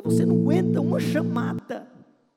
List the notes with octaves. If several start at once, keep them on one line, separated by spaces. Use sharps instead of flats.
A#2 F3 A#3 E4 A4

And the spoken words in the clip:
Você não aguenta uma chamada.